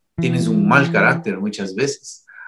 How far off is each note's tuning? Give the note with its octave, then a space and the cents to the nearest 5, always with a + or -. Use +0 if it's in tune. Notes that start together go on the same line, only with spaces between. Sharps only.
E3 +30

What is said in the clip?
tienes un mal carácter muchas veces.